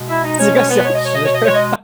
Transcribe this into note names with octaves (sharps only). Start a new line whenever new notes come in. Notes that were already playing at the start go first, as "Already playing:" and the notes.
Already playing: B2 G#3
E4 E5
D#4 D#5
C#4 C#5
C#4 C#5
B3 B4
C#5
D#5
C#5
D#5
C#5
D#5
B2 G#3 C#5
D#5